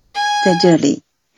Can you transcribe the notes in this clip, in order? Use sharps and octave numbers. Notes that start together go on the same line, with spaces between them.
G#5